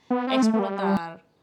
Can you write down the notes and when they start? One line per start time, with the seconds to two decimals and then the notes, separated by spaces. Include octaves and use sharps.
0.10 B3
0.27 C4
0.42 A3
0.53 A3
0.59 G3